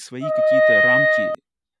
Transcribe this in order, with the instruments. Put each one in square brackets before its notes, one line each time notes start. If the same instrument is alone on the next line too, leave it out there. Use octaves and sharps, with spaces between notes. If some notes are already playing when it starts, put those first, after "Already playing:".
[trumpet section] D#5